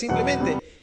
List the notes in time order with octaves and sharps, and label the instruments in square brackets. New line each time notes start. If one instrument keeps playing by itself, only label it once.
[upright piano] E2 B2 F#3 B3 F#5
C3 G3 B3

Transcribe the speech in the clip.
Simplemente,